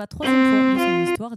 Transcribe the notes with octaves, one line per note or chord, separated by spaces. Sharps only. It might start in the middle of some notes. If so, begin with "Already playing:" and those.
C4
F4